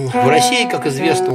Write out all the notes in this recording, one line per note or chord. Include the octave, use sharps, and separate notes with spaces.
B3
F#3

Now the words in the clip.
в России, как известно,